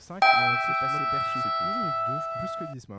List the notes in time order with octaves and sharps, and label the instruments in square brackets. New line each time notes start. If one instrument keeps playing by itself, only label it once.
[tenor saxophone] E5 [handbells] G5